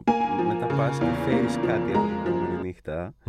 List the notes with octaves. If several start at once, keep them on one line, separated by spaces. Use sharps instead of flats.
A#3 G#5
F3
C#3
E2
A#3
F3
G#3 A#5
F3